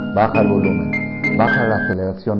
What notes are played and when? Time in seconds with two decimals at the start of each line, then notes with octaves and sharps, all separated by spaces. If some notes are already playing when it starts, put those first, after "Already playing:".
Already playing: D3 G#3 B3 F6
0.33 D3 G#3 B3 D#7
0.64 D7
0.93 C7
1.23 D3 G#3 B3 C7
1.47 G6
1.53 G#6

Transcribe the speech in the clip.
Baja el volumen. Baja la aceleración.